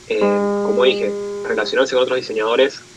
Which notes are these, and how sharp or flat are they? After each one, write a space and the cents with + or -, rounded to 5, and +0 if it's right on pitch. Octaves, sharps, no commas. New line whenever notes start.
G#3 -40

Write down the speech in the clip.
como dije, relacionarse con otros diseñadores,